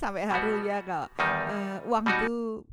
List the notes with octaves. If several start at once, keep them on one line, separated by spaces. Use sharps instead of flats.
B2 G3 B3 F#4
E2 D#3 G3 D#4
B2 G3 D#4 F#4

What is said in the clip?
sampai haru ya kalau uh, uang itu